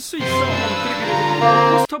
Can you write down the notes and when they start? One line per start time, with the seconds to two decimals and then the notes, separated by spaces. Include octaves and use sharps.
0.20 F#2 C3 C5 C6
0.51 D4 B4 E6
1.02 D3 F4 A#5
1.41 A#3 C4